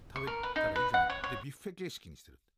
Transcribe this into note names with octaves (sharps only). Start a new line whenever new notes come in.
C#6
A#4
B4
D#4
B4
F#5
C#5
C#5